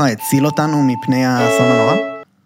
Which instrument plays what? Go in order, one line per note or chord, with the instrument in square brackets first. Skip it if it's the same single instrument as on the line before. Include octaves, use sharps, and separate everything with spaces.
[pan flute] A5
[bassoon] C#4 [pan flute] A4 [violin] E5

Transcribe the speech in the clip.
הציל אותנו מפני האסון הנורא?